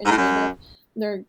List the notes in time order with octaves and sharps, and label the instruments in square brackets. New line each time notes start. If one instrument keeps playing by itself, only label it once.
[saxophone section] G#2
A2
F#2